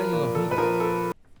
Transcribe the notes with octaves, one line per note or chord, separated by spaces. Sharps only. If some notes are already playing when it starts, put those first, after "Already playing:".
Already playing: F3 A#4 B4
A#2
A4
B4
F3 A#4
A4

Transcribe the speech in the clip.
año 2000.